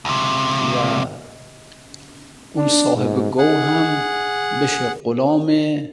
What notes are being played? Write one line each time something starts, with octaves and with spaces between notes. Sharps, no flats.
C#2 C3
D4
G#2
G#4 F#5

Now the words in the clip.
و اون صاحب گو هم بشه غلام